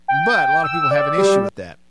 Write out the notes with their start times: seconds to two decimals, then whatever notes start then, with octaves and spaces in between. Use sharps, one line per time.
0.08 G5
0.64 E6
0.91 D5
1.18 G3